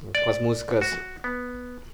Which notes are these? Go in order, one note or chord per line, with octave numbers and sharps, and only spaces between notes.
D5
F#4
B3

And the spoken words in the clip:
com as músicas.